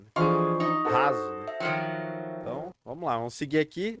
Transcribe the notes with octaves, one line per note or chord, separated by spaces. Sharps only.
E3 F3 D4 G#4 D#5 F5 C6 C#6
D#4
F#4 A4 C5
E5
D#3 F3 F#3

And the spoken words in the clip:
né? Raso, né? Então, vamos lá, vamos seguir aqui.